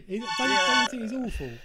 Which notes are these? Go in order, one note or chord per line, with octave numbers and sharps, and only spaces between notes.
A5 C#6 F#6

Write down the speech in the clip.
he don't, Yeah. don't you think he's awful?